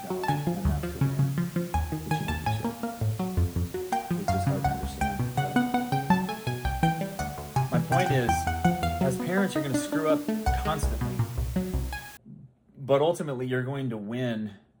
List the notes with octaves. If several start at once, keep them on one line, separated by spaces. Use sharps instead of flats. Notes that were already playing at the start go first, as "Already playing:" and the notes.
Already playing: G5
F#3
A5
D3 G#5
F3
D2
F3
C#3
C#3
F3
F3
D#2 G#5
D#3
D#3 G#5
D#2 A5
A2 G#5
A#3
A#3
A2
F#3
F2
F2
F#3
A#3 G5
F3
F#2 F5
C#3
C#2 F#5
C#2
C#2 G5
B2
C#3 F#5
B3 F#5
B3 F#5
C#3 G5
F#3 A5
A3 G#5
B2 G#5
C2 G5
E3 G5
G3
D2 F#5
D2
C3 G#5
E3
C3 G5
F#5
C3 G5
E2 G5
E2 F#5
F3 F#5
E2 F5
F#3
B3
B3
D#4
D4
D4
D4
A3
C2 F#5
G#3
C2
B2
A#2
C2
F#3
C2
G#5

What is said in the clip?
done en- enough to win the championship, which is hard to understand. But my point is, as parents, you're going to screw up constantly, but ultimately, you're going to win